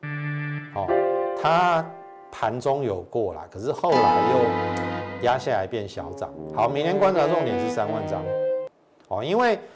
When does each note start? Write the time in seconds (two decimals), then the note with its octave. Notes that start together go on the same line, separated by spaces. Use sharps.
0.03 D3
0.88 F4 G4 C5 D5
3.92 G2 F3 B3 C4 D#4 A4 B4 G#5
5.98 C#3
6.34 D#2
6.74 D3
7.14 E3
7.49 B3
7.84 D#3
8.25 C5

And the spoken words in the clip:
好，它盘中有过啦，可是后来又压下来变小涨。好，明天观察重点是三万张。哦，因为